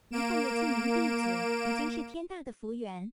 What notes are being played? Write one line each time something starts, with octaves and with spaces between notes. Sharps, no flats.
A#3 D7 E7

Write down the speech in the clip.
能混个记名弟子，已经是天大的福缘。